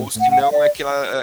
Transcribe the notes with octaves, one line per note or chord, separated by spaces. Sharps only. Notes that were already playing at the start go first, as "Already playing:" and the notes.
F#5
F#5
F5
D5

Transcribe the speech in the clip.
ou se não aquela,